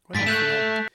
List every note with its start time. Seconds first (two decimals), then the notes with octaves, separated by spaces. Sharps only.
0.15 G#2 G3 A6 B6 D7
0.27 A3 F#6 G6 E7